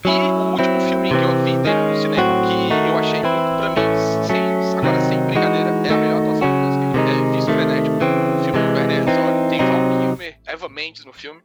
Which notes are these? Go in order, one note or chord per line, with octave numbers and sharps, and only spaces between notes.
F#3 C#4 E4
F#3 C4 E4
C3 E3 C4
D#3 G#3 C#4
A2 F#3 C4 F#4
D#3 A3 D#4 F#4
E3 C4 E4
A2 E3 A3 C#4
F#3 A3 C#4
C3 D#3 F#3 C4 D#4
E3 G#3 D#4 F#4
D#3 A3 D#4 F#4
C#3 F#3 C#4 F#4
C3 D#3 G#3 D#4
C3 D#3 A3
C#3 E3 C4
C3 E3 G#3
E3 C4 D#4
C3 F#3 C4 D#4